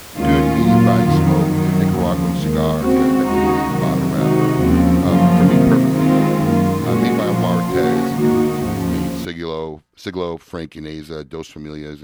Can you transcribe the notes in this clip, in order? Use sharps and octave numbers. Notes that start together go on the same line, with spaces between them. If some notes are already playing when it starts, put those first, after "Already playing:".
D#2 D#3 G#3 C#4 F4
A#2 F#3 A#3 F4
F2 D#3 F#3
F#2 D#3 F#3
D#2 C#3 F3
D#2 D#3 G#3
C#3 G#3 C4 F#4
D#2 C#3 G#3 D#4 F#4
F2 C3 D#3 F#3
C3 D#3 G#3 D#4 F#4
D#2 C#3 F3 C4
F#2 C#3 F3 A#3 F4
C3 D#3 A#3
D#3 G#3 C4 F4
F#2 D#3 A#3 F4
A#2 G#3 C#4 F#4
A#2 F3 A#3 F4
C#3 F3 A#3 C#4 F#4
G#2 D#3 A#3 D#4 F#4
D#2 C#3 F3